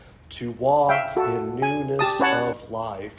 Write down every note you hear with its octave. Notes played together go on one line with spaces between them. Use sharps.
E5 F5 G5
F#4 A4
G#5
G4 A5 D#6
C#4 B4 C#5 F#5 A5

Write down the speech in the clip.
to walk in newness of life.